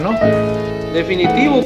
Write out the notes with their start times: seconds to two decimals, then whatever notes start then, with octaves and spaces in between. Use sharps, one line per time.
0.11 E5
0.21 A2 E3 A3 C#4 G#4 D#5
1.24 E3 A3 D#4 G#4 F#5